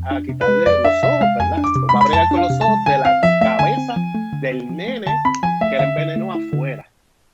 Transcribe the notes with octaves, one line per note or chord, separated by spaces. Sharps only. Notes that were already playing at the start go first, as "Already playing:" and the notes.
Already playing: F2
D4
C3
B4
G#3
F2 D5
D4 E5
C3 E5
G#3 F5
F2 G#5
D4
D6
C3
B5
G#3
B5
F2 A5
D4
F5
C3
A5
G#3
D3 G#5
C4 F5
F3 E5
A3 E5
D3 G#5
C4
F3
A3
D3
C4
F3
A3
D3 A5
C4 B5
F3 G#5
A3 E5
D3 E5
D3
A3
E4
D3